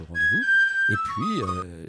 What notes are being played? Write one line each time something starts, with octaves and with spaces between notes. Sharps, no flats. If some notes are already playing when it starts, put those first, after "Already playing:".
G#6
G6
G6
E6
C#6
D#6
C#6
D#6